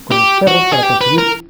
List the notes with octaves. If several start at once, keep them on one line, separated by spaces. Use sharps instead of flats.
G4
F#4
G#4
G4
B4
A#4